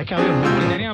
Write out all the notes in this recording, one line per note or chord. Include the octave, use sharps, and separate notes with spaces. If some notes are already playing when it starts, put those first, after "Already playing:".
E2 F3 C4 D4 G#4
D#2 B2 G#3 F4 E6 G6
C#3 F3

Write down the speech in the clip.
Es que había muy buenas Y tenía.